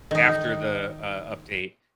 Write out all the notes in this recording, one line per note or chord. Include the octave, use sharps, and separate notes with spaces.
D#3 D#4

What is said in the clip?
after the uh, update